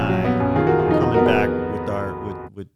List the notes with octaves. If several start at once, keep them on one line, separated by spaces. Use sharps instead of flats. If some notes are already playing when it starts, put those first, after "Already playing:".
Already playing: A#1 C#4 F4
F#3
B3
F#2
D#3 F4 G#4
D#3 F#4 A#4
F4 G#4
F2 D#4
B3 D#4 F#4
B3 F#4 A#4
G#4 B4